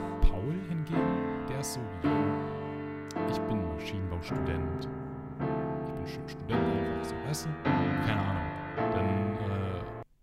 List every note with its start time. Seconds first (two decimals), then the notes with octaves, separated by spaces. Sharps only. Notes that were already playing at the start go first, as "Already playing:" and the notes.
Already playing: G2 F3 A3
0.92 F2 D3 A3 C4
2.04 G2 D3 A3
3.16 G2 F3 A3 E4
4.28 E1 D2 C3 G3
5.40 D2 C3 F3 A3 E4
6.52 E2 E3 G3 A#3
7.65 G1 F2 D3 F3
8.77 A#1 A#2 A3 E4 A4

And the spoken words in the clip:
Paul hingegen, der ist so, yo, ich bin Maschinenbaustudent. Ich bin schön Student einfach, so, weißt du? Keine Ahnung. Dann, äh,